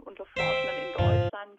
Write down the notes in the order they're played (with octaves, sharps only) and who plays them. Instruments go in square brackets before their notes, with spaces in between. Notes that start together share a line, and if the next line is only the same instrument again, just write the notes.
[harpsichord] C5 E5 G5
[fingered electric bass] F#2 A2 C#3 [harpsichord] F3